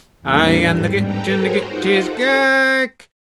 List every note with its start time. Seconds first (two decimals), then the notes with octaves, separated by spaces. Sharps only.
0.21 E2 A2 G3 A#3 C4 D4
0.60 G#2 G3
1.02 A4 B4 G5 A#5
1.35 F#4 G#4 A#4 C5 C#5
1.67 D#4 F4 G4 C5 F#5
1.99 A4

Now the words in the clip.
I am the gitch and the gitch is gack.